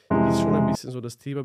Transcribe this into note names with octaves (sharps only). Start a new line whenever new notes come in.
F2 C3 E3 G#3
C3 E3 G#3